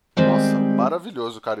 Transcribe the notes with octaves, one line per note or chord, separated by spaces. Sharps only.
D#3 G3 G#3 C4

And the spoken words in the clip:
Nossa, maravilhoso, cara.